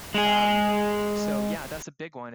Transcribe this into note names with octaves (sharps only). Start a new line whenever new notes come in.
G#3 G#4